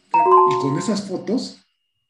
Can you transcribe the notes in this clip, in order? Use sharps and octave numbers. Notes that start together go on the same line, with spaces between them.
A#5
F5
F#4
C6
A5